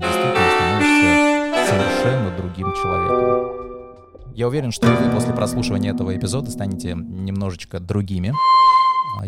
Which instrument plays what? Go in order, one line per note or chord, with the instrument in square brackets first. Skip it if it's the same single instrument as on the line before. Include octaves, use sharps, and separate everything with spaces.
[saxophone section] F3 F#3 G#3 C4 F4 F#4
C#4 D#4 F#4 G4 A4
D4
B2 B3 D4 E4
G#2 B2 F#3 G3
G2 F3 A#3 C4
[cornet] G4 [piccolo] D6
[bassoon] B2
[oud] E2 B2 D5 [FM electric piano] A#3
[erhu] C6